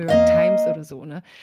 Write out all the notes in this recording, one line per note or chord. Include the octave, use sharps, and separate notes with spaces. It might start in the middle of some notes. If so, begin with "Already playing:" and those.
A#3 D#5 F5